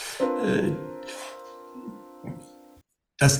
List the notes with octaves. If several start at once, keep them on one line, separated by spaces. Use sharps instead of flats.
C4 D4 F4 A#4 B4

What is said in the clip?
Äh, das